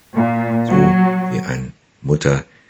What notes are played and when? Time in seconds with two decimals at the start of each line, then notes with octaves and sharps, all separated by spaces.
0.14 A#2
0.69 F#3